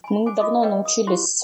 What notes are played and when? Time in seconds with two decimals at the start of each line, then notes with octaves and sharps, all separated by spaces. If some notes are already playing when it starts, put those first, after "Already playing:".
0.04 G#5 B5
0.26 C5 F#5 G#5 D6
0.40 F4 A4 D#5 D6 D#6
0.63 A#4 B4 C#5 D#5 F5 G5
0.85 D#6
1.07 E4 F#4 G4 C5 F5 C6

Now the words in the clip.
Мы давно научились